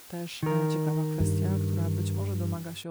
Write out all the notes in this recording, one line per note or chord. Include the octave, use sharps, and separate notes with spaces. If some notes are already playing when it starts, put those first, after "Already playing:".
D#3 A#4
G2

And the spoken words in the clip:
też e, ciekawa kwestia, która być może domaga się